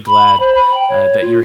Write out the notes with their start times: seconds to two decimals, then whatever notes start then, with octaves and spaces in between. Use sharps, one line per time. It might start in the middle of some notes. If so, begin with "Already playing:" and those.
0.07 B5
0.40 C5
0.55 B5
0.74 G5
0.88 C#5
1.21 F4